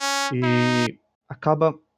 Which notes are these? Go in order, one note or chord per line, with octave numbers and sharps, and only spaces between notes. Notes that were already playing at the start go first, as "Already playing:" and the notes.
Already playing: C#4
D#4